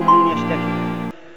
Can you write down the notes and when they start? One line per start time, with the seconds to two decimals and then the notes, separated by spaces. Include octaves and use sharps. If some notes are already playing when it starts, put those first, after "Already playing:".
Already playing: E3 G#3 C4 F4 G#4
0.08 C6
0.33 A#2 F3 A#3 D4 G4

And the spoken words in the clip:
ابن يشتكي